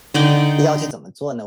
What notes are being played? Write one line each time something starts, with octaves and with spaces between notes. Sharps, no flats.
D3 D#4 D5 G5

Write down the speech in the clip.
要去怎么做呢？